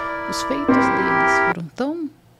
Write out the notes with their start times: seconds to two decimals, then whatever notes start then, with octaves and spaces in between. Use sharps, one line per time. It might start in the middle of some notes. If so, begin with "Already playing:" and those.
Already playing: E4 A#4 D5
0.68 C4 E4 G4 A#4